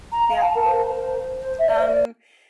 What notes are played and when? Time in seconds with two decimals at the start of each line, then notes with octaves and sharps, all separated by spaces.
0.11 A#5
0.30 F5
0.41 A5
0.55 A#4
0.66 C5
1.40 C5
1.58 E5
1.68 D5
1.77 C5
1.87 D5